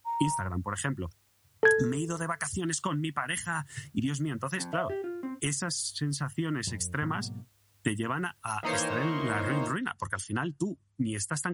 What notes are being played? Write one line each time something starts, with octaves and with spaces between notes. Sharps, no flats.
A#5
A4 G#6
F2
E5
G4
F4
C4
F2
G#2 B2 F#3 A#3
D#3 E3 A#3 D#4 C5 C#5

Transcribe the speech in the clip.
Instagram, por ejemplo. Me he ido de vacaciones con mi pareja y Dios mío, entonces, claro, esas sensaciones extremas te llevan a, estar en la ruin ruina, porque al final tú ni estás tan